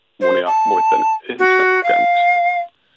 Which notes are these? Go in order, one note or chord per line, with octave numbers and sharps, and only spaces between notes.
C5
A5
F#4
F5